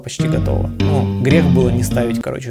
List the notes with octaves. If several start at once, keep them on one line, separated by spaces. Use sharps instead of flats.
D#3
F#1
G2
F2
G1
A#2